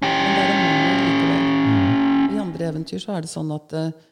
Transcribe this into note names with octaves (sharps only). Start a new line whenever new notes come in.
C#4 G4